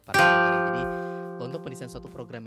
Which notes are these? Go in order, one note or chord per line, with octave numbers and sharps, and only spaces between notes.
F3 G4